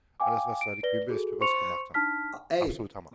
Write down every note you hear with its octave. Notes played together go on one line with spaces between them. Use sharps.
F5 G5 G#5 D6
D7
B4 D5 A#6 G7
F#4 G#4 A4
C5 C6 C#6 C#7 F7
D4 D#4 A5 F6 B6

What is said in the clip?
Alles, was da die Green Bay Strippers gemacht haben. Ah, ey, Absolut Hammer.